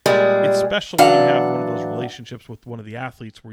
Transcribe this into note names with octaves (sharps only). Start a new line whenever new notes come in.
A#2 G3 G#3 G#4
E3 F#3 D4 F5 F#5